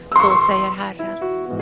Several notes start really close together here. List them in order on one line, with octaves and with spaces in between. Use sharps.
E6 C6 C#6